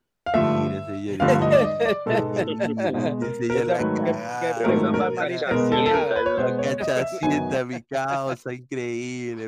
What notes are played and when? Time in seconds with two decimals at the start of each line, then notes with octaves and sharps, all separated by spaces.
0.26 F5
0.34 G2 D3 F3 A3 E5
1.20 G2 D3 F3 A3 F5
1.42 D#5
1.53 D5
1.64 D#5
1.85 D5
2.06 B2 G#3 B3 A4
2.93 B2 G#3 B3
3.22 A#4
3.50 A#4
3.78 G#2 D#3 F#3 A3 B4
4.64 G#2 D#3 F#3 A3 A#4
4.94 A#4
5.51 B2 G#3 B3 A#4
5.72 A4
5.86 A4
5.94 A#4
6.16 B4
6.26 C#5
6.37 B2 G#3 B3 C5
6.59 C#5
6.81 D#5
7.02 E5
7.23 F#2 D#3 F#3 B3 G#5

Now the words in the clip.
Mire, ya Esa- la qué- qué cagada. pregunta malintencionada. macacha sienta mi causa, increíble.